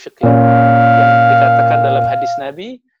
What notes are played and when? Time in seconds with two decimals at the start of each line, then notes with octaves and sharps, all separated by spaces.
0.23 A#2 C#4 F5